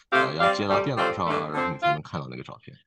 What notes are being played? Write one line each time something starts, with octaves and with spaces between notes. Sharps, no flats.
C3 A3 C4 G4 F5
G3 C4 G4 D5 F5
D2 C3 G3
G3 C4 F4 A4 C5
G2 D3 A3
D3 F3 C4
F4